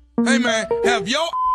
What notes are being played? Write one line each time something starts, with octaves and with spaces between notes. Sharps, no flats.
A#3
E5
A#4
G4